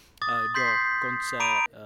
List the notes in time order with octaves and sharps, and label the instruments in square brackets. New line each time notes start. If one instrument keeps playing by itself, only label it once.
[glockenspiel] D6 D#6 A6
C6 G6 B6 C7
A#5 B5 D6 D7 D#7 F7